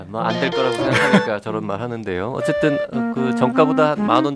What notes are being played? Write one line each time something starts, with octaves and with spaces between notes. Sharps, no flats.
F3
F4 D#5
F4 A#4
B2 D#4 E4 C#5
A3 B4 A5 C#6 G6 G#6
D5
A#3
A#3
C4
G#3
D#4